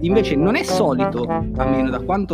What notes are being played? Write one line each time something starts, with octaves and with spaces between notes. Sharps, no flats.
C3 F#3 C4 G4 C5
D3
E3 F#3 B3 D4 A4
G3
A2 E3 F#3 A3
C3
B2 G3 C4 G4 B4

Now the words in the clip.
invece non è solito, a meno da quanto